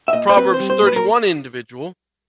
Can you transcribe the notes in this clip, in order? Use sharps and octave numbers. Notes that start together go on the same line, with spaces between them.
E5
A#2 D#5
C5
C4 B4
C5
G3
C5
A#2
B4
A#4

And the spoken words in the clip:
Proverbs 31 individual